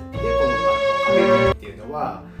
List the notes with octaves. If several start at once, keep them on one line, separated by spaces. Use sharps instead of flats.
C#5
A#2 G3